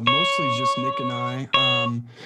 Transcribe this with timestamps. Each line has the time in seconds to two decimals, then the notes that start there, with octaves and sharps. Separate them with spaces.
0.07 C#5
1.54 C#5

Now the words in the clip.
mostly just Nick and I, um,